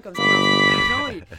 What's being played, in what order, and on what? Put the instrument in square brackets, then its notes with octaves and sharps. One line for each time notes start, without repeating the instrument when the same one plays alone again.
[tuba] G1 [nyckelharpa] B5 [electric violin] D6 B6